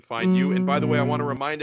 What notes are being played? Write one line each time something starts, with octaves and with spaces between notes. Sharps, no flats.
F#3
B2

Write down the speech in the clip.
find you. And by the way, I want to remind